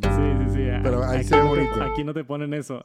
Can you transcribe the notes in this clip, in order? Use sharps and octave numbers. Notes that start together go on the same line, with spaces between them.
G#1 G2
A4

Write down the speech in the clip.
Sí, sí, sí. Pero ahí se ve bonito. aquí no te ponen eso.